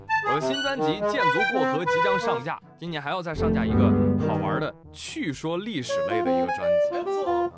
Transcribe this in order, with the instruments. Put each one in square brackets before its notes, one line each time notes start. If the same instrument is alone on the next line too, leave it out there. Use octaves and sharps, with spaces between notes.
[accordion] A5
G#4
C3
F#6
D#3
G#3
B4
G5
C4
B4
A#3
[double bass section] F1 A3
D2 G2 G3 G#3 B3
D#3 G3
[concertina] C#5
F4
C4
G#5
D5
F4
G4
F4